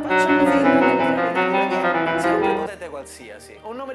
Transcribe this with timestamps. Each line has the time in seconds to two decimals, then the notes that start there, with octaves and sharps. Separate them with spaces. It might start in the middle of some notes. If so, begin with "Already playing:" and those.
Already playing: D4 D#4
0.10 F#3
0.28 F#3 D4
0.40 C#4
0.45 F3
0.51 C#4
0.63 E3 C4
0.81 F#3 B3
0.99 E3 C4
1.17 F3
1.35 F#3
1.53 G3
1.70 F#3
1.83 F3
1.94 E3
2.06 E3 E4
2.15 F4
2.23 F3 F#4
2.33 G#4
2.42 G3 A#4